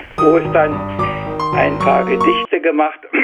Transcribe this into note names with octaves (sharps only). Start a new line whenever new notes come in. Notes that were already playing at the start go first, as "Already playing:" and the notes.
D#3 D#6
G#1
G2
G#1 D6
D#3
C6
G#1
F#3 C#6
A#3
C#6